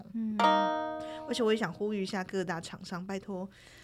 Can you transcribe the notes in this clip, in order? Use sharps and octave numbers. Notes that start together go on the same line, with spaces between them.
A#3 D#4